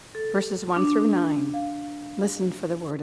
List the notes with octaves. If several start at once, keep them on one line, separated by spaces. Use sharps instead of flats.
A4
D4
F5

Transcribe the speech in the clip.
verses 1 through 9. Listen for the word